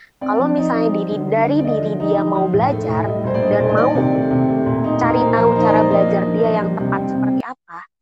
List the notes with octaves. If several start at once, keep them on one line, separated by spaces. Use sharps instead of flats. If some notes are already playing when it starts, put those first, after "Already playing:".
C4 D5
F3
D#4
F3
G3
D3
D4
D3
D5
A3 D#5
F3
D#4
F3
F3
A2
A3
A2
G3 D#5
A#2 C5
D5
D4 D#5
A#2
D#5
D#3 D5
C3
A3
C3
A3
A#2
D#4
A#2
A#4
A#3 C5
A#4
F3
C5
D#4
D#5
D5
F3
A#3 D#5
F3
D4
F3
G3
C3
C4
C3